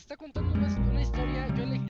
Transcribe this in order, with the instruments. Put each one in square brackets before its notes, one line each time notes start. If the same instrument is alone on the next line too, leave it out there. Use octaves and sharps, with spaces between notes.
[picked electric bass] A#1 [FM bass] F2
[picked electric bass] G3 G#3
[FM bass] A1 [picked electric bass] A#2
[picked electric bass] D2
C3 G3